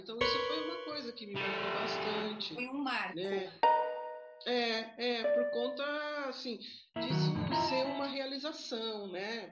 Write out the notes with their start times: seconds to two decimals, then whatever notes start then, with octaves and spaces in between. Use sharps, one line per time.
0.21 A#4 B4 C#5 C6 C#6
1.36 G3 A3
3.63 B4 D#5 A#5
5.24 D5
6.96 A#3 E4 E5
7.10 D#3 F#3 F#4
7.35 F2 A2 D3
7.50 C4 E4 F4 D#5 E5 A#5
7.68 E4 A5
7.84 C#4 E5